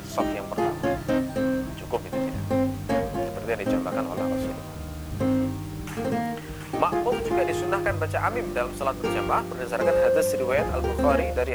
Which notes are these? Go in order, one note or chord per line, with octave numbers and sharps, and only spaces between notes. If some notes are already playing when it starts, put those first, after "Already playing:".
Already playing: G2 D#3
D#4 G4
G2 D#3 F4 G#4
C#4 F4
C4 D#4
G2 D#3 C4
D#2 D#3 C4
C4
D#2 D#3 A#3 C#4
C#4 F4
D#2 D#3 C4 D#4
C4
C4
D#2 D#3
G2 D#3 C4
G2 D#3 A#3
C4
A#3
G2 D#3 D#4 G4
F4 G#4
G4 A#4
A#4
F4 G#4
G2 D#3
G2 F3
G2 F3 G4 A#4
G2 F3 G#4 C5
G2 F3 F4 G#4
G4 A#4
C4
A#3 C#4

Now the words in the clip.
sof yang pertama. Cukup itu sudah. Seperti yang dicontohkan oleh Rasulullah. Makmum juga disunahkan baca amin dalam salat berjamaah berdasarkan hadis riwayat Al-Bukhari dari